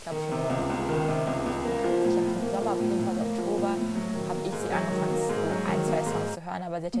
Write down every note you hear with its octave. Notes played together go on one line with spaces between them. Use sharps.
D#3
C3
C#2
C#2
D#3
C3
C#2
C#2
A#3
F3
A2
A2
A#3
F3
A2
A2
A#3
F3
A2
A2
F#3
D#3
A#3
G#2
F#3
D#3
A#3
G#2
F#3
D#3
A#3
G#2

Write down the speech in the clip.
glaube schon so im, ich bin mir gar nicht sicher, ob schon im Sommer, aber auf jeden Fall so Oktober habe ich sie angefangen, so ein, zwei Songs zu hören, aber sie hat mhm.